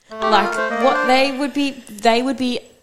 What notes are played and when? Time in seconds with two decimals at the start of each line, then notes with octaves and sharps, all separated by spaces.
0.10 A3
0.22 G4
0.31 F4 A4
0.44 A#4
0.50 A3
0.57 C5
0.70 A#3 D#5
0.81 D5
0.90 D4 C5
1.05 A#3 D5